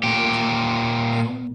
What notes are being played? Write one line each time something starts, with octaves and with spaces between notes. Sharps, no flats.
A#2 G4